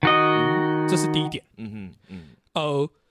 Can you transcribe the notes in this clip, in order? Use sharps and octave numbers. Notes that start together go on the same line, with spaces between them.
D#3 F#4 D#5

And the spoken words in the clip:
嗯这是第一点。嗯哼嗯呃，